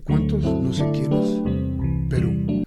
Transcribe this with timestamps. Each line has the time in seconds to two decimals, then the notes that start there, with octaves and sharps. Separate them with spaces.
0.09 D2 D3 F#3 A3
0.43 G2 F#3 C4 E4 A4
0.77 D3 A3 E4 A4 D5
1.11 F#3 A3 D4 G4 B4
1.45 E2 C3 G3 C4
1.79 C2 C3 E3
2.13 E2 C3 E3 G3
2.48 F#3 A3 D4